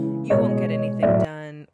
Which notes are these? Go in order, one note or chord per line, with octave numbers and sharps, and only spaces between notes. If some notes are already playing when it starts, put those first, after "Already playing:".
Already playing: C#3 E3 G#3
B2 G#3 C#5 D#5
A2 F#3 D5 E5